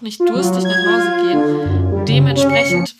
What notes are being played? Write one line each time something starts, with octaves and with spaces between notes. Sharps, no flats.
F4
F#3
G#6
F4
D3
F#2
G3
C#3
C#4
C#7
F3